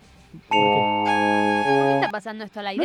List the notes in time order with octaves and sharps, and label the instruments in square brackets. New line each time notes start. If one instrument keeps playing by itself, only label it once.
[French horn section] G#2 [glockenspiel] A5 C#7 F7
[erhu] G#5
[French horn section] C#3